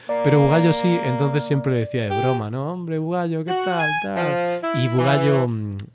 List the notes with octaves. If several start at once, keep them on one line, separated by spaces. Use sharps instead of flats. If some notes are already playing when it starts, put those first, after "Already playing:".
A#3 D5
G4
F#4
G#5
F3
E4
E3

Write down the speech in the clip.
Pero Bugallo sí, entonces siempre le decía de broma, ¿no? Hombre, Bugallo, ¿qué tal? tal? Y Bugallo mm,